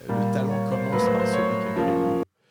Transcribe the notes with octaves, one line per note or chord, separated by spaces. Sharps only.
A#2 G3 A#3
C#5
C5
A2 F#3 A#3 B4
C5
C5
C#5
C#3 F3 A#3